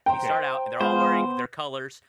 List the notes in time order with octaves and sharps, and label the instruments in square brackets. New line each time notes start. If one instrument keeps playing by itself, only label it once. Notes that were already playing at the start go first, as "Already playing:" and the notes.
[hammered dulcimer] C5 A#5 [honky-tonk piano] G5
[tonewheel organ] G#3 F4 [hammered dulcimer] B3 [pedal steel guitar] C5